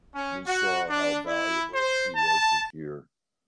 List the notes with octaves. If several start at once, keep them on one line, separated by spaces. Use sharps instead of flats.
C#4
F#4
D4
E4
C5
A5